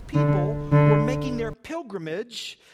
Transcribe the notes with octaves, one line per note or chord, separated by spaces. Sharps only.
D3
D3